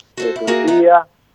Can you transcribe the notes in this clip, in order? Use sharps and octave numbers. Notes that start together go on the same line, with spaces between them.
F#4 A4 C5
E4
A#3 F#4 G#4 A#4
B3 D#4 E4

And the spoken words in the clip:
de Turquía.